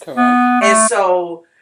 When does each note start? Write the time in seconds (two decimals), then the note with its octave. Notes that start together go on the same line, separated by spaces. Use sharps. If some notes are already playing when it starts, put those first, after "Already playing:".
0.16 B3
0.61 A3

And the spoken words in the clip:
Correct. And so